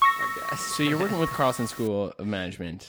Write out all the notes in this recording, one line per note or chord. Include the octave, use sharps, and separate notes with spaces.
C#6 E6 A#6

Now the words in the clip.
our guests. so you're working with Carlson School of Management.